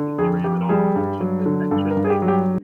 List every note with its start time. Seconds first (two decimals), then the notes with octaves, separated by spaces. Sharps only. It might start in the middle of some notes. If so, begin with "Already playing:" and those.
Already playing: D3
0.18 F2 G#4
0.44 F2 G4
0.69 G3 G#4
0.96 G2
1.20 F#3
1.46 D3
1.71 G2 A4
1.91 A#4
1.97 G2
2.04 G#4
2.10 G4
2.22 F#3
2.28 G4